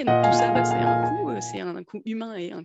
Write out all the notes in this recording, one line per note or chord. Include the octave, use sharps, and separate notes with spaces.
A#2 D#5 F#5
F5 G#5
A#2
F5 G#5
A#2 F5 G#5
F5 G#5
A#2
F5 G#5
G#5